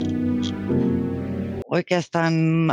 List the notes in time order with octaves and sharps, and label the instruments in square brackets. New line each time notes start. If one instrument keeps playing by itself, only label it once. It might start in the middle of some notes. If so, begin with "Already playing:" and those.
Already playing: [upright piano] G1 F#2 D#3 [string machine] B3
[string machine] G3
[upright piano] F#1 F2 C3 F3 A#3 [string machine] F#3
[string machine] G3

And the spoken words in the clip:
oikeastaan